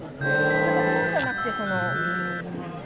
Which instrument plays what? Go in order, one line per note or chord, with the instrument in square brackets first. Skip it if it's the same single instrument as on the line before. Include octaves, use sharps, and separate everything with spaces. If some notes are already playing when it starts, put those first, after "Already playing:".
[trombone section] A2 G3 D4 A4 C5 [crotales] G6
[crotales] B6
A6
G6
E6
F#6
F#6